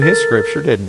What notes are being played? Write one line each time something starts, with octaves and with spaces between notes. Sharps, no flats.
A4 A#4 A6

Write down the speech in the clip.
his scripture, didn't